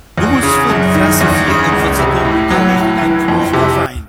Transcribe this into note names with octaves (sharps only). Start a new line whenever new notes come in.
E2
C#3
F#2
D#3
E2
C#3
C#2
C3
A2
F#3
A2
E3
F2
C3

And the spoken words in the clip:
Duhul Sfânt vrea să fie învățătorul Er tău. möchte dein Tröster sein.